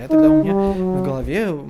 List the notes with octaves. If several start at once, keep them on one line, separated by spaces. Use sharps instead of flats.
D#4
G3
F#3